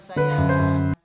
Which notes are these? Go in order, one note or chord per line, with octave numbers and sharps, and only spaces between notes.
D3 B4
F#2
C5
F#2